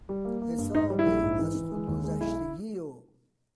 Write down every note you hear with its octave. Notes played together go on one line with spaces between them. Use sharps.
G3
A#3
A#3
G2
G#2 D#4
G3
E4
A#1
G#2
E3
E3
G#3
D#2
G#3
B1 E4